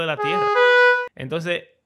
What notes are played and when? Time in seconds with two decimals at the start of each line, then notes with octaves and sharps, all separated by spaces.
0.19 G#4
0.55 B4